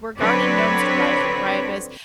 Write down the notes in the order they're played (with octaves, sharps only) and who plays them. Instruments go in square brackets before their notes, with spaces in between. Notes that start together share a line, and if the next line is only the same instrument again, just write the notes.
[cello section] D3 F#3 C4 D4 B4 C#5